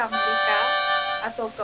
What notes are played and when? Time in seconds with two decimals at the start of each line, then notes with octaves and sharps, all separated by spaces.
0.14 D5 F#5 G5